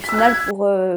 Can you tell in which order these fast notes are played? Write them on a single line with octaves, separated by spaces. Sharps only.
B6 E6 F#6 G#6